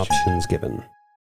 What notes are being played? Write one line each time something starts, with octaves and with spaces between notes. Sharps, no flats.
G#5